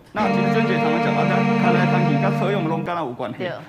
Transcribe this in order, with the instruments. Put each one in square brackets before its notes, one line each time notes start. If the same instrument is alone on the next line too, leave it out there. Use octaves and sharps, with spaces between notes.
[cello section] D3 G3 A#3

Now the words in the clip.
那其实娟姐常常讲啊，这看来看去跟车用的龙跟它无关系。